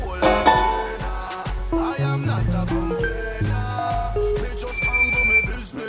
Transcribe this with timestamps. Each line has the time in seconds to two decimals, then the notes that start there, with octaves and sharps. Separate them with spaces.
0.22 F3 G#3 C4 D#4 F#4
0.46 F#4 B4 A5
1.73 E4
1.98 C#3
2.25 A2
2.48 F3
2.71 E4
2.91 A#4
3.04 G6
3.41 G#2
3.79 F5
4.16 G#4
4.65 D7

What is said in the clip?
hole like strainer. I am not a complainer. Me just angle me business.